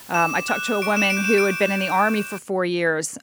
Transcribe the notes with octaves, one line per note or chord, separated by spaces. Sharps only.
D6 E7
F#6
C#6 D7
E7
D7
G6
E7
D7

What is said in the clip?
Um, I talked to a woman who had been in the army for four years,